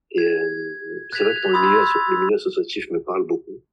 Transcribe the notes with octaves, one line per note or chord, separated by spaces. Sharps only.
G#6
F#6 G#6 A6 B6 F7
B5 C6 D#6 E6 G#6 A6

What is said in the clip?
Et euh, c'est vrai que dans le milieu, le milieu associatif me parle beaucoup.